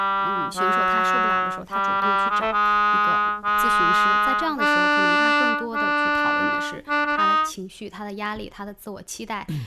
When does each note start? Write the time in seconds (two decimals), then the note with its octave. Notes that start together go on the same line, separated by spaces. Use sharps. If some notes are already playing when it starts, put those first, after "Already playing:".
Already playing: G3
0.57 F#3
1.72 G3
2.01 G3
2.30 G#3
2.41 A3
2.52 G#3
3.45 G#3
4.60 D4
5.74 D4
6.89 D4
7.06 D4
7.17 D#4